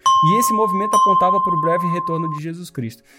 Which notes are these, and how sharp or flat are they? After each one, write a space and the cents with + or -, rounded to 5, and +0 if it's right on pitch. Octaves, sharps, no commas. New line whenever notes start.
C6 +25
C6 +0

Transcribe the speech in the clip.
E esse movimento apontava para o breve retorno de Jesus Cristo.